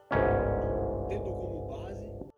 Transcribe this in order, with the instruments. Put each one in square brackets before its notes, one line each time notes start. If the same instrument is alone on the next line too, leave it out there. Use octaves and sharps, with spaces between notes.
[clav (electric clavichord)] G1 C2 G#2 C#4